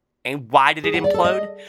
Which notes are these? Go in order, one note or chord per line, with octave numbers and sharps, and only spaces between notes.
G#4
F#5
D5
A4
D#5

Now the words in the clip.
And why did it implode?